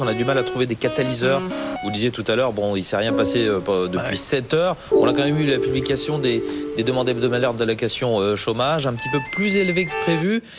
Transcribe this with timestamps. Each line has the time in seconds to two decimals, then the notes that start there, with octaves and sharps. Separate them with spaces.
0.04 F#4
0.85 D#4
1.23 F#3
1.51 C#4 D#4
1.76 F#5
3.09 C#4 D4 B4
4.92 D4 F4 G4 A4
8.98 A5
9.29 C7
9.90 G4 A4